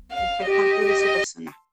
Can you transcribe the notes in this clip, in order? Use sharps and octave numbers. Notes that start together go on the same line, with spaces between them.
F5
G4 D#5
G4